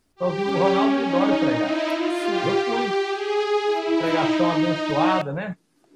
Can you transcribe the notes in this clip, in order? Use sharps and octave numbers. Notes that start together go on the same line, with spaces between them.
G4
C#4
D#4
E4
F4
G4
G#4
E4
D#4
D#4